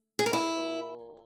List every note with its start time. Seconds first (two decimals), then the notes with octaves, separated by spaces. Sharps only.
0.19 G#4
0.26 A#4
0.33 E4